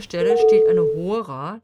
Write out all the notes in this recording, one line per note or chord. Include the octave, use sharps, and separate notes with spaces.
A#4
F#5
A4